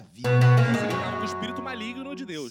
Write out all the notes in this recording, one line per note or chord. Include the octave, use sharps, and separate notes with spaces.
B2 B3
B2 B3
A#2 A#3
G#2 G#3
F#2 F#3